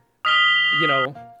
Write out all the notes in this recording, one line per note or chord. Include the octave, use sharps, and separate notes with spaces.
D#6 F6 B6 F7 G7